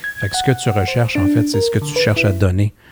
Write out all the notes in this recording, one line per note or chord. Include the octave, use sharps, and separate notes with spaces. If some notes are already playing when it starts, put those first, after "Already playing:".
G#6
F#5
C5
D4
A#4
D3
B4
E4